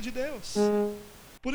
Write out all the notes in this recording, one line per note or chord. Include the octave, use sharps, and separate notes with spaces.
G#3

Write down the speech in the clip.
de Deus. Por